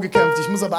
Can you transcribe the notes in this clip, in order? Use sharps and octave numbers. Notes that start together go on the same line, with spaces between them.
A#4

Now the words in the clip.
gekämpft. Ich muss aber